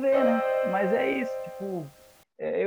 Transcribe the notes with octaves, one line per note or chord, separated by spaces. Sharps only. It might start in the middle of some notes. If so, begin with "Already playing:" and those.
C5 D5 D#5 G5 E6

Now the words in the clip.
ver, né? Mas é isso, tipo, é,